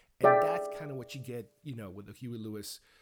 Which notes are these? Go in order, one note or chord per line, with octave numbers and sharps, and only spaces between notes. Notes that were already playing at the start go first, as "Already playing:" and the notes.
G#4 D5 E5 G5